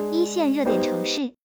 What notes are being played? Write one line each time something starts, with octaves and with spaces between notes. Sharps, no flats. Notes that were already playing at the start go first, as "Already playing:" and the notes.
Already playing: G#3 D4 G#4
B3 D#4 G4 C5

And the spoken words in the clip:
一线热点城市。